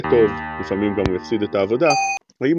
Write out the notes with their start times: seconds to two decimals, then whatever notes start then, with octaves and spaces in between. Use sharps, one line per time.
0.04 D#2
1.86 G5 D#7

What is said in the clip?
טוב, לפעמים גם הוא יפסיד את העבודה. האם